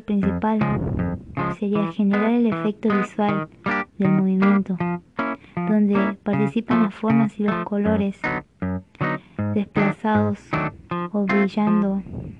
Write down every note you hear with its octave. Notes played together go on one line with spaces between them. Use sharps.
F2
C#3 F3 G#3
F2
C#3 F3 G#3
E3
G#3 B3
E3
G#3 B3
D#3
G3 A#3 D4 G4
D#3
G3 A#3 D4 G4
F3
A#3 C#4 E4
F3
A#3 C#4 E4
C#3
F3 A3
C#3
F3 A3
F#2
D3 F#3 B3 D#4
F#2
D3 F#3 B3 D#4
G#2
D#3 F#3 A3 D4
G#2
D#3 F#3 A3 D4
F3
A3 C4 F4
F3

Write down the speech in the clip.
principal sería generar el efecto visual del movimiento, donde participan las formas y los colores desplazados o brillando